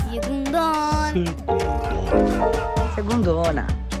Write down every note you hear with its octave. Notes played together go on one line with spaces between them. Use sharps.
D5
G4 A4 A#4 F5 G#5
G#3 C4 D#4 F4 B4 D5
A4 A#4 D#5 F5 A5 A#5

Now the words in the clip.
Segundona, Segundona.